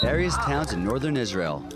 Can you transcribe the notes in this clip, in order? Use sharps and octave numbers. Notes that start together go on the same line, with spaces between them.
C2